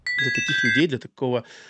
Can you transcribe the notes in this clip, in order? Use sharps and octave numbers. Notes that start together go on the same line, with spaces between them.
B6
G#6
E7
G6
C7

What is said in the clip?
для таких людей, для такого